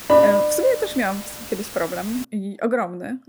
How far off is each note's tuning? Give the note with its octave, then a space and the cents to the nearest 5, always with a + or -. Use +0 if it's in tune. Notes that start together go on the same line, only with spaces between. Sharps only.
D4 +35 B5 +0